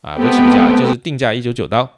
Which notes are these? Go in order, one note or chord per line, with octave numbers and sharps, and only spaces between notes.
G#3 A3 B3 C4 G4 A4